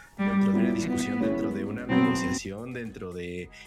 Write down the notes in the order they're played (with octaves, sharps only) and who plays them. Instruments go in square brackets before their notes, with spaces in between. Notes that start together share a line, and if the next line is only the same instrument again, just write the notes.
[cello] G3
[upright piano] A#2 F#3 B3 E4
[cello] B3
[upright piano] E3 G#3 C#4 E4
[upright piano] B2 F#3 B3 [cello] C4